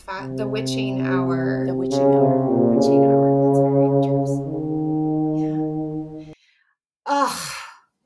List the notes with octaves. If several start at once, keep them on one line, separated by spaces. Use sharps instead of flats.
C3
C#3
C3
A#2
C#3
D#3